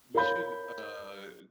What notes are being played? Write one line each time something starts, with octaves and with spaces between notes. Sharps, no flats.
A#4 C#5 F5 B5 G6